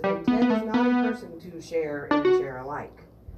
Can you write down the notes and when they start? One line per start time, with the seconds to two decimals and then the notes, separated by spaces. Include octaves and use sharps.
0.04 G3
0.28 B3
0.42 B3
0.50 A3
0.74 B3
2.11 D4
2.25 F#4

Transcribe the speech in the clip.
and Ted is not a person to share and share alike.